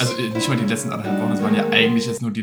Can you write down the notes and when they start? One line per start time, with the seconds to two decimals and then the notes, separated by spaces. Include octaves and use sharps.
0.05 C5
0.35 D4 E4 F4
0.57 C#3
1.04 G3 D4 D#4 F#4
1.39 D#3 F#3 G#3 A#3
1.84 F4 A#4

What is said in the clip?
also äh, nicht mal die letzten anderthalb Wochen, das waren ja eigentlich jetzt nur die